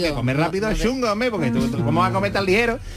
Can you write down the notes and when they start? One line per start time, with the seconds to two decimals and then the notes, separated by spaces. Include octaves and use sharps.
1.36 A#3
1.74 A#2
2.14 G#2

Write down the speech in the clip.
que comer No, rápido no es de- chungo, hombre, porque tú, tú- ¿cómo vas a comer tan ligero?